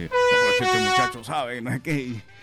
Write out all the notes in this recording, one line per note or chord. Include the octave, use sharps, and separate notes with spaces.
B4
F#4